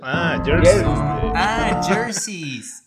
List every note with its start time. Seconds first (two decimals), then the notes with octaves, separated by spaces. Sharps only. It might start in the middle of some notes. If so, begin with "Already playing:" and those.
0.14 F2
0.38 G2
0.51 G2 E4
0.62 A2
0.86 A#2 D3
1.22 C#3 A3
1.58 A#1 C#3